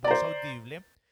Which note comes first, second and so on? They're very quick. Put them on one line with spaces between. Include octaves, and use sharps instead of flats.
D5 A#5 C5